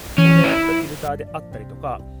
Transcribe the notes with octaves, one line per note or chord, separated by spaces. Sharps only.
E3 C#4
E4